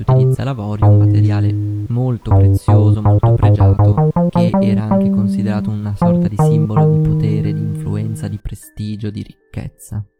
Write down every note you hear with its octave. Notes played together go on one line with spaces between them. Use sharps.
C3
G#2
G2
G#2
G#2
A#2
G#2
G2
G#2
D#3
F3
F3
G3
G3
F3
D#3
D#3